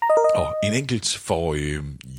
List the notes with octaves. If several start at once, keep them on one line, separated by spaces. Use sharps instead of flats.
A#5
D#5
A#4
D#5